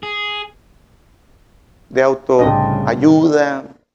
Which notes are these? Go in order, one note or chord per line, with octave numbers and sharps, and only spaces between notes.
G#4
C2 A2 C#3 C4 D4 D#5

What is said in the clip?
de autoayuda,